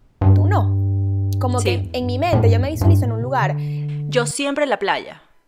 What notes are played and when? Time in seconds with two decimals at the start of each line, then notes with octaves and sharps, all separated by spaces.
0.21 G2
1.82 E2
2.01 G2
2.21 A2
2.33 A2
2.40 G2
2.60 E2
2.74 A2
2.81 G2
3.00 A2
3.21 C3
3.40 D3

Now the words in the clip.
Tú no. Como que en mi mente yo me visualizo en un lugar. Yo siempre en la playa.